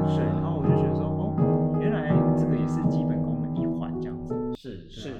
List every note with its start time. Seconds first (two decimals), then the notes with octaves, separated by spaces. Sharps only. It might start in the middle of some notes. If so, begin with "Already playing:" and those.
Already playing: F#2 D#3
0.64 F#2 D#3 G#4
1.38 E2 D#3 G#4
1.74 G#4
2.10 E2 D#3 F#4
2.84 E2 D#3
3.57 E2 D#3 E4
3.94 F#4
4.30 B2 A4